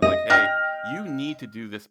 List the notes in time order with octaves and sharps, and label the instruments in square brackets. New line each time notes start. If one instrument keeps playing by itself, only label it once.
[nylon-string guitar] D#5
[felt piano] G5 F6 A#6